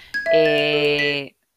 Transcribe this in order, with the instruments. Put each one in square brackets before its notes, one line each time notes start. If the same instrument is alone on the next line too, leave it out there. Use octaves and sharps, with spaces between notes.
[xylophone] G#6
E5
A6
F7
A4
E7
B6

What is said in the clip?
Eh,